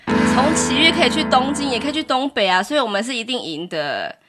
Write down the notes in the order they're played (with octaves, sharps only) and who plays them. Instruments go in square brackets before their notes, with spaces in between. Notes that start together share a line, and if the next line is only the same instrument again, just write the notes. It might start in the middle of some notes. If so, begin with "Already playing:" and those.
[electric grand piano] E2 G2 A3